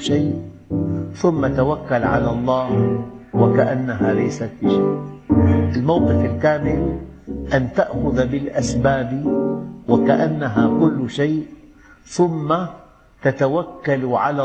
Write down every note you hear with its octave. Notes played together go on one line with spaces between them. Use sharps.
G2 E3 B3 D4 F#4
G2 E3 B3 D4 F#4
C#2 C#3 F#3 C#4
C#2 C#3 F#3 C#4
A#2 G3 B3 F#4
A#2 G3 B3 F#4
D3 G3 B3
D3 G3 B3
F#2 D3 A#3 D4 F#4
F#2 D3 A#3 D4 F#4
C#2 C#3 F#3
C#2 C#3 F#3
C#2 B2 A#3 C#4
C#2 B2 A#3 C#4
D3 F#3 A#3 C#4 G4
D3 F#3 A#3 C#4 G4
D3 F#3 A#3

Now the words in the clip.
شيء ثم توكل على الله وكأنها ليست بشيء. الموقف الكامل أن تأخذ بالأسباب وكأنها كل شيء ثم تتوكل على